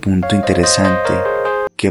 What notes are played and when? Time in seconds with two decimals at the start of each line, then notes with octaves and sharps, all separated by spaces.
0.23 C#5 F5
0.43 C5 D#5
0.63 C5 D#5
0.85 C5 D#5
1.05 A#4 C#5
1.25 G#4 C5
1.45 G#4 C5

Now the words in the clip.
punto interesante que